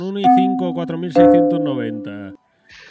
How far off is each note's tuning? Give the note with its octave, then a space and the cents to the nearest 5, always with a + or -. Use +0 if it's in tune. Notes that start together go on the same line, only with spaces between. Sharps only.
C4 -20 F#5 -10
D4 +0 C5 -35 F5 +0